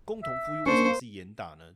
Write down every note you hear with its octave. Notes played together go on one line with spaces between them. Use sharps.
E5
A#3 C#4 D4 C5 C#6